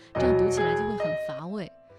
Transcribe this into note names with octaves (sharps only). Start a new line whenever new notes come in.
E2 B2 F#3 D#5
G#4
D#5